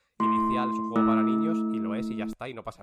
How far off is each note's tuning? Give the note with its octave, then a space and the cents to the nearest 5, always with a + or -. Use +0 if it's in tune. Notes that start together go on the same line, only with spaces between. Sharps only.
A3 +0 E4 +5 C6 +0
A3 +0 E4 +0 E6 -20